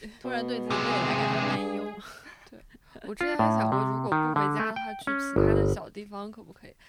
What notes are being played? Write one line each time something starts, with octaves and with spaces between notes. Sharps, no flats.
B2
C3 G#3 G#4
G2
F4
A2
C3
D#3
D3
A3
G5
C#4
G1